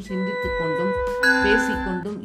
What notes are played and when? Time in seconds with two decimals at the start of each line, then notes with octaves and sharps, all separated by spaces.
0.11 B4 B6
1.23 C4 A5 F#6 G#6